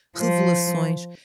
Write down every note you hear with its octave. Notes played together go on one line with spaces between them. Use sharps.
F3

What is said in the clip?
revelações